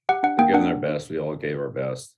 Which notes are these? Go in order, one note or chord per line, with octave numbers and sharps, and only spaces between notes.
G4 F#5
D4 F#5
A#3 G5
D4 F#5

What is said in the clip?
they've given their best. We all gave our best.